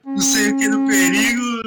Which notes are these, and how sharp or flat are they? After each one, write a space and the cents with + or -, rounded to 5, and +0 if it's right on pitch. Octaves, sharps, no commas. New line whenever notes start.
C#4 -35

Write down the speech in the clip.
Não sei o que do perigo,